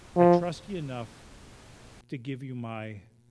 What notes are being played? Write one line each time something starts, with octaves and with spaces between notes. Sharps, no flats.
F3